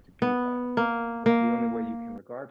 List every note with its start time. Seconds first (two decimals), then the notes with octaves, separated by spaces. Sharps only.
0.22 B3
0.77 A#3
1.26 A#3